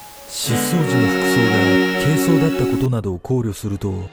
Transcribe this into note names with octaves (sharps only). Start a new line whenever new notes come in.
D3 G#3 B3
F#3 C#4 F#4 A#4 E6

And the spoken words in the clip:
失踪時の服装が軽装だったことなどを考慮すると、